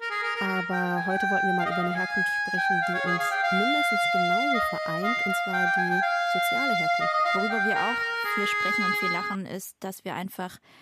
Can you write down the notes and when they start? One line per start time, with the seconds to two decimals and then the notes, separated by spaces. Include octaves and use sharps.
0.02 A#4
0.11 G#4
0.23 A#4
0.36 A#4
0.48 A#4
0.73 G5
0.85 G5
0.97 G#5
1.09 G5
1.59 F5
1.66 D#5
1.71 F5
1.84 F5
1.96 G#5
2.57 G5
2.69 G5
2.82 F5
2.94 C#5
3.06 G#4
3.19 F5
3.31 G5
3.44 F5
4.55 D#5
5.04 F5
5.28 F5
5.53 G5
5.66 G5
5.78 G#5
5.90 G5
6.02 F5
7.01 D#5
7.14 D#5
7.25 F5
7.38 F5
7.50 G5
7.75 A#4
8.00 A#4
8.25 G#4